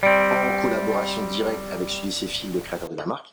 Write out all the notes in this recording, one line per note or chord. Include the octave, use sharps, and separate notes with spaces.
G3 C4 D5 D7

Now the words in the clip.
en collaboration directe avec Sully Céphile, le créateur de la marque.